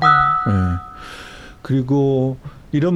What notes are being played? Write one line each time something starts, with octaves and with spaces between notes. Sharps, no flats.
F#5 D#6 E6 F#6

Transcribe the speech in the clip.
네. 예. 그리고 이런